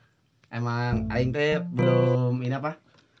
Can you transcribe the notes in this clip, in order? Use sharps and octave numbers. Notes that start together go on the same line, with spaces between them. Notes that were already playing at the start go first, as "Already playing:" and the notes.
A1 F#2 A3
F3
D#3 F#3 F4 C5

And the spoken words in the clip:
emang aing teh belum ini apa?